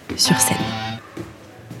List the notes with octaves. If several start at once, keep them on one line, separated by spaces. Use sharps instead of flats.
A2 C4 A5